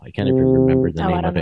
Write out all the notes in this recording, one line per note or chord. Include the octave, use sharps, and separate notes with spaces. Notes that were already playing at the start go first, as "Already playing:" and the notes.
C3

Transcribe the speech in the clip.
I can't even remember the Oh, name of know.